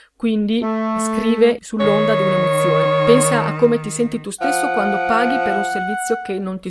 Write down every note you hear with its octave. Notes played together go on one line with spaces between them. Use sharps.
A3
D#3 C#5
F3 F#5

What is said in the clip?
quindi scrive sull'onda di un'emozione. Pensa a come ti senti tu stesso quando paghi per un servizio che non ti